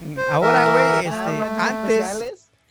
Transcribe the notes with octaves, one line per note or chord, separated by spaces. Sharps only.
C5
E3 A#4 E5
A3